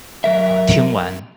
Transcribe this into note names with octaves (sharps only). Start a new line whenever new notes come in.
F#3 A#4 E5